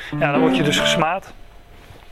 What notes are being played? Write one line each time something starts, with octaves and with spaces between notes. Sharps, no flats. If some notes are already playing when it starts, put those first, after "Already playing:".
D3
F#3 C4 G4
F#2
D3 A3 D4